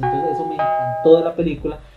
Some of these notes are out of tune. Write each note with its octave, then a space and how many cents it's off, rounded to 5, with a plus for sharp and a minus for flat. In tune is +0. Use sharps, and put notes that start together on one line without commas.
F#4 +0 G#5 -40
D#5 +25 G#5 -45